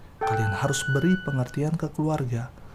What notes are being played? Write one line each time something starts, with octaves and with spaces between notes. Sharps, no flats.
A4 G5 F#6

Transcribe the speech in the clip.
Kalian harus beri pengertian ke keluarga